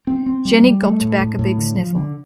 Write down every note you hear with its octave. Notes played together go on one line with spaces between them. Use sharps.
C4
C4
G3
G3
A3
A2
A2
A2
D3
F3
D3